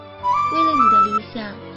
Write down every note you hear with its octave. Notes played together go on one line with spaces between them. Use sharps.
B5
D6
D6
E6